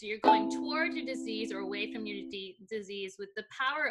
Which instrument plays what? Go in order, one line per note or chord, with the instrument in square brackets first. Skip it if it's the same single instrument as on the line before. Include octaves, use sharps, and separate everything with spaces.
[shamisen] C#3 E3 A5 [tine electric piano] C4 E4